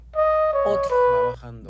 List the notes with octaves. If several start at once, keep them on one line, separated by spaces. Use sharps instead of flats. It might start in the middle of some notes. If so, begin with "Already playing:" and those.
D#5
C#5
B4